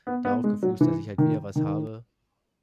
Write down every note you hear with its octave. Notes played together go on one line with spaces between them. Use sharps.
B3
B3
G#3
F#3
E3
D#3
D#3